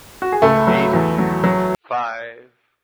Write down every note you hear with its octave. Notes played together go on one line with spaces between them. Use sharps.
F#4
G#4
C#2 A3 A4
F#3
E2
F#3
F#3